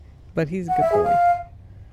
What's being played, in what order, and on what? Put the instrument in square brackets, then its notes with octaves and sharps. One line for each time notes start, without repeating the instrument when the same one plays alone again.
[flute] F#5
E5
G#4
F5